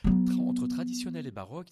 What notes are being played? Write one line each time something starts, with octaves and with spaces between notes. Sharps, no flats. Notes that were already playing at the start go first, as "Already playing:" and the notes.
F#3 B3